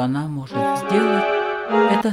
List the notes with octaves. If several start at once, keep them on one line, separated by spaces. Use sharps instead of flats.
G3 C#4 C#5
F#4 G#4 D5 E5 F#5 G5
A3 A#3 G#4 B4 F5 A#5